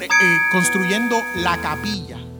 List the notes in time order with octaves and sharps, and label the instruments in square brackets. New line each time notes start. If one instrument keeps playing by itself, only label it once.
[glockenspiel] A#5 D#6 G#6 C#7 D7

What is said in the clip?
eh, construyendo la capilla.